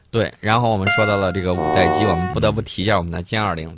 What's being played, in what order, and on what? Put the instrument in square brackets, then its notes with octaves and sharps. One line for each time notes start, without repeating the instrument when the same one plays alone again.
[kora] F5
[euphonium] D#2 [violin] F#4